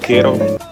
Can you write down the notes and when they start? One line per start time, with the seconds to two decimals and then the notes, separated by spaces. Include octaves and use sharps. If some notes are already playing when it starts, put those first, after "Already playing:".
0.12 G#2 F3 A3 D5
0.41 C#5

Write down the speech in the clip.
quiero,